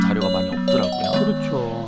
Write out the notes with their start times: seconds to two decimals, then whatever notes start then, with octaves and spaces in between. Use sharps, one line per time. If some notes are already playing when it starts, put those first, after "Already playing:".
Already playing: F#3 A3 C#4
0.21 C#5
0.52 F#3 B3
0.68 C#5
0.83 D#5
0.92 F#5
1.04 E5
1.13 D#3 G#3 B3 C#5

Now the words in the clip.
자료가 많이 없더라고요. 그렇죠.